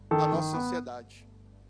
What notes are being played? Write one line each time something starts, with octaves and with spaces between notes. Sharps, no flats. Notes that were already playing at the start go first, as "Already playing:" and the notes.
D#3 A4
D#3
B3